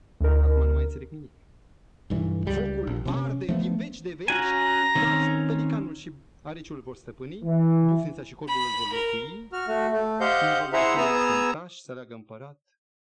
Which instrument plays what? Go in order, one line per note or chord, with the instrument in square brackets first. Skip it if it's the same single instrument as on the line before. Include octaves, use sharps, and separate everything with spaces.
[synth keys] D2 A#4
[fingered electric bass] B1 G2 E3
C#2 G3
A#1
C3 C4 C#4
F3 A3 B3
[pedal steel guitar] C#4 F#4 G#5 [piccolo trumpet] A#5
[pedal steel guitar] D#3 C4 C#4
[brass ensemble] E3
[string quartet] B5
A#4
[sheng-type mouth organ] F#4 F6
A3 F#4
A3
G4 C5 D#5 F5 F#5 G6
E4 G#4 C5 E5 F#5 A#5
B3 G#4 G#5 A#5 E6